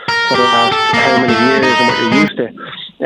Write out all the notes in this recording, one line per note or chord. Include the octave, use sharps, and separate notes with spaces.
A#4
G4
A4
A#3
A3
D#4
B4
G#3